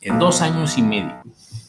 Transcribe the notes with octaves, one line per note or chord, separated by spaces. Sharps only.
B1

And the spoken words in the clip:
En dos años y medio